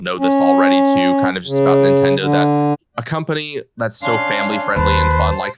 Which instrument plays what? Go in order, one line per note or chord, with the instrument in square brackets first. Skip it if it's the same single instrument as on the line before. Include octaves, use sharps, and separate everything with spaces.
[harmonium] C#4
C#3
D3
[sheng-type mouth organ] C#4 D4 C6 [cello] F5
[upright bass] D#2 [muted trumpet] B4 [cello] C5 [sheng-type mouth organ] A5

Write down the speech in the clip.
know this already too, kind of just about Nintendo that a company that's so family friendly and fun like